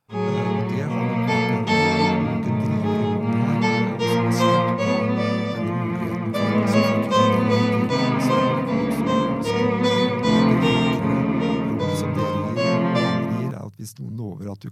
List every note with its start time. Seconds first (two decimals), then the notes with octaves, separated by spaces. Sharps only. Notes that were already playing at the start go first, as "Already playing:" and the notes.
0.10 A2 F#3 A3 G#4
0.88 B2 F#3 A#3
1.27 A4
1.66 F#2 D#3 F#3 A#3 A4
2.44 G#2 D#3 F#3 A3
2.83 G#4
3.21 A#2 G3 A#3
3.61 A4
3.99 A#2 F3 A#3 A#4
4.39 C5
4.77 A2 F#3 B3 C#5
5.16 D5
5.56 A#2 F3 A3
6.33 A2 E3 G#3 B3 D5
6.73 C#5
7.10 A2 F#3 B3 C5
7.49 B4
7.89 C3 D#3 G#3 B3 B4
8.28 C5
8.67 D2 C#3 E3 G3 A#3 B4
9.06 C5
9.44 A2 F#3 B3 A#4
9.83 B4
10.22 D2 C3 F3 A3 B4
10.61 A#4
11.00 D#2 C#3 F3 A3
11.40 A#4
11.77 G2 D#3 G#3 B4
12.16 C5
12.56 C3 F3 A3 C#5
12.95 D5